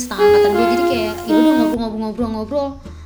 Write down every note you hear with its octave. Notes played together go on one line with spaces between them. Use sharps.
G#4
F4
D#4